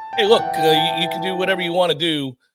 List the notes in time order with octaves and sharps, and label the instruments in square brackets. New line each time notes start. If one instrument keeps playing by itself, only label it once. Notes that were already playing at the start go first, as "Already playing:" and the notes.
Already playing: [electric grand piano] A5
G5
G5
[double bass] E3 [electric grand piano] F#5
[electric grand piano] G5
A5